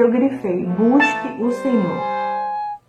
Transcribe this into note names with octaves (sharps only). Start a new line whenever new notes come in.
B2
E3 A3 A#3
A5
G3 C5
G#5